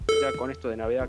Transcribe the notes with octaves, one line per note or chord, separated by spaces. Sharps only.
A4